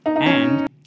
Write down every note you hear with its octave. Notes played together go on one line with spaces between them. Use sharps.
D#4
D#4
C#4